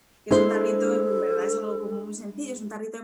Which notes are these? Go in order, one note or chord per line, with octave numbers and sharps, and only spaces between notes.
G#3 D4 E4 G#4 A4 C5